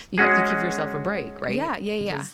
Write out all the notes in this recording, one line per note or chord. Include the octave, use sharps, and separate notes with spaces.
G#3 C#4 F#4 G#4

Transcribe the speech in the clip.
you have to give yourself a break, right? Yeah, yeah, yeah.